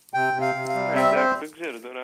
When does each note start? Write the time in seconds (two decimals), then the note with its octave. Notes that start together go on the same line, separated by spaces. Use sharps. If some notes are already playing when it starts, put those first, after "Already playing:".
0.14 C3 G5
0.33 C3
0.41 F5
0.55 C3
0.68 F5
0.75 G3
0.95 C4 E5
1.15 C4 C5